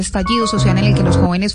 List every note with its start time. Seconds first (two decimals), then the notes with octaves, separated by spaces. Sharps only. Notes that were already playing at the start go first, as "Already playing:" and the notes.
0.14 F#6
0.26 C#6
0.41 D#5
0.57 C2
0.68 E4
0.81 C2
0.93 C#2
1.05 F#1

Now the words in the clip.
estallido social en el que los jóvenes